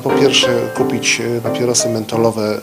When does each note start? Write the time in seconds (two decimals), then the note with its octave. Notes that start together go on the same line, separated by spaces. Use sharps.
0.09 D3 G3 C4 A#4
0.43 C5
0.77 D3 G3 C4
1.45 D#3 A3 C4 D5
1.80 D#5
2.13 D#3